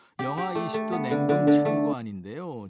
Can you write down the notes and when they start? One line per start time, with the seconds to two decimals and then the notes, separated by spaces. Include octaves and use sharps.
0.19 G4
0.38 G4
0.55 A3
0.74 A3
0.92 B3
1.10 D3
1.29 D3
1.47 D3
1.65 A3